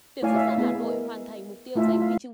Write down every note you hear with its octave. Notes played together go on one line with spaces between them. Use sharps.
A3 E4 C#5 D5 F5 G#5
C#5 E5 F5
B3 G#4 B4
A#4 D#5
A3 E4 F4 E5
F5